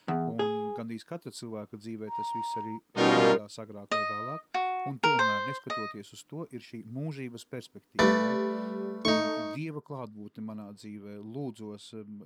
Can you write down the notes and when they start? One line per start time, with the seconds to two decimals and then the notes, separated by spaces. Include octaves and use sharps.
0.08 E2
0.39 G#4
2.08 A#5
2.97 B2 G3 C#4 D#4 F4 A#4
3.91 D#5
4.54 F#4
5.03 A#4
5.19 C5
5.70 D#5
7.99 G3 A3 B4 D6 A6
9.05 A3 D#4 C#6